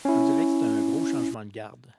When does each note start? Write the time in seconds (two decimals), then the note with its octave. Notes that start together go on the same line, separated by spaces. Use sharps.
0.05 C#4 E4